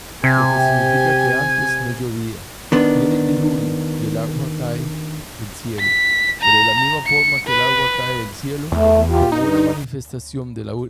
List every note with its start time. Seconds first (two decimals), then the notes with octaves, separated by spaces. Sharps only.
0.24 C3 G4 G#5
2.72 D#3 B3 D4
5.79 B6
6.42 A#5
7.06 C#7
7.47 B4
8.72 E2 A3
9.09 F4 G4
9.32 G2 D#4